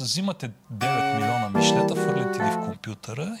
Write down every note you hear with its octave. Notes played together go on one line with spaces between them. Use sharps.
C#3 F#5 D6 E7
F#5
E3 G3 A#3 A5
G3 F#4
F3 A3 A4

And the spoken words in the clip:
взимате 9 милиона мишлета, фърляте ги в компютъра